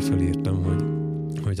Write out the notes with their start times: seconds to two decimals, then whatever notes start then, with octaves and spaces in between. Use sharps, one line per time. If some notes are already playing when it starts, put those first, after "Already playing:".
Already playing: D#2 D#3 G#3 C#4
0.64 D#2 D#3 G#3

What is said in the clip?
felírtam, hogy, hogy